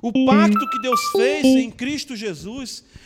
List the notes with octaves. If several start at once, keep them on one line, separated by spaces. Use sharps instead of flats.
C4
G#3
E6
D6
G4
C4